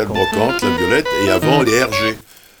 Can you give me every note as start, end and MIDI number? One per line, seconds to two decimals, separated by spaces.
0.15 0.31 81
0.32 0.47 57
0.49 0.58 65
0.62 0.76 59
0.78 0.98 70
1.05 1.25 71
1.27 1.38 64
1.42 1.62 51
1.67 1.86 86
1.92 2.09 73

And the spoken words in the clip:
quatre brocantes, la violette, et avant les RG.